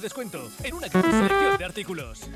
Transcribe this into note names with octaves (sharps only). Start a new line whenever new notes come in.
F#3
E4
A3
G3
G4